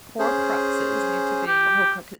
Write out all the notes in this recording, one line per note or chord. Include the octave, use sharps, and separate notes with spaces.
C#4 G#4 C5
G4